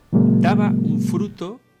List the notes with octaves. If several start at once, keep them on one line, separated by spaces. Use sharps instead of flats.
A#2 C#3 F#3 G#3 A#3